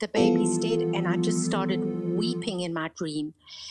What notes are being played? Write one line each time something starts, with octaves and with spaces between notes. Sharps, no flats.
E3 F3 G3 B3 F4 A4